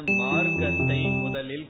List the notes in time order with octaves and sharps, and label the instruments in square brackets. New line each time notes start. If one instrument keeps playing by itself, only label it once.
[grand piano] G3 [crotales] E7
[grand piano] E3
F2
C3
G3